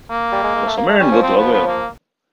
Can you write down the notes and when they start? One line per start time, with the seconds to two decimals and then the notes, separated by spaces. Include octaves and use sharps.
0.10 A#3
0.32 G3
0.43 G#3
0.55 G#3
0.67 A3
0.77 A#3
0.89 A3
0.99 G3 C#4
1.12 F3
1.22 C4
1.37 B3
1.53 B3
1.67 A#3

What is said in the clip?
这什么人你都得罪了。